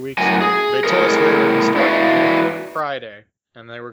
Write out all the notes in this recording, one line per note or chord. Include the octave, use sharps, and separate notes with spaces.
F#2 A2 F#4 G#5
G#4
A2 G#4 A#4
E4 F#4 B4 D5 E5 F5